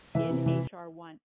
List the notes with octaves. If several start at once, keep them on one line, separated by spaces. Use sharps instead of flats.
E3 E5
C3
E3